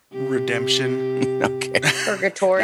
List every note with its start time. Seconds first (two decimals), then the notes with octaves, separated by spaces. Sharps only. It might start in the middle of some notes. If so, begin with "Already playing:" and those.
0.12 C3 G4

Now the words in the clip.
Redemption. okay. Purgatory.